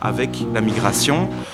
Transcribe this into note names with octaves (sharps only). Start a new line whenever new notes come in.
B1
A#2
B1
B1